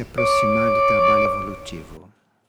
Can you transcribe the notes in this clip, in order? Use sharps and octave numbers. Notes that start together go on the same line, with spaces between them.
C#5 D6